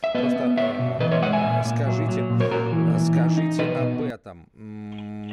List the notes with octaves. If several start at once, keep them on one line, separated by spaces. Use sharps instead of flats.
E5
B3 B4 D#5
B3
B3 C#5 E5
B2
E3 B4 D#5
C#5 E5
G#3 D#5 F#5
E5 G#5
A#2
A#2
F#3
F#3
A#2
A#4 C#5
A#2 F#4 A#4
E3
E3
D#4
D#4
B2 B4 D#5
B2